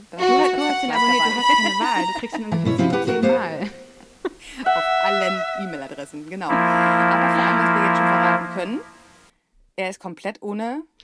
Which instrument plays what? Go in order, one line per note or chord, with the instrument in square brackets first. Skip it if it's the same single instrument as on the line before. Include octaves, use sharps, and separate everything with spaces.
[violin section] F#4
F#5
B5
B5
A#5
[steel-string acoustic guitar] E3
B2 E4 C#5
C3 F3 C4 E4 F#4 G4
G4 B4 F#5 A5
F#4 A#4 F#5
B3 G4 C5 D#5 F5 F#5
[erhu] E5 [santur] F#5
[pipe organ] F3 A#3 E4